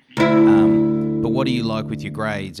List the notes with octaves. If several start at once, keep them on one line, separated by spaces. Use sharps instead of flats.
D2 E4